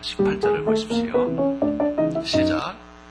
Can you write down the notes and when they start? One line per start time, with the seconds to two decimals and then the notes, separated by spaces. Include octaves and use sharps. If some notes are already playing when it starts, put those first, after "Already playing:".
0.19 D#2 G3 G4
0.43 G#3 G#4
0.55 D#3 G#3
0.66 A3 A4
0.90 E2 A#3 A#4
1.14 B3 B4
1.26 C3 E3
1.38 C#4 C#5
1.62 D2 D4 D5
1.80 D4 D5
1.98 C#3 E3 G#3 D#4 D#5
2.15 E4 E5
2.33 F#2 D#4 D#5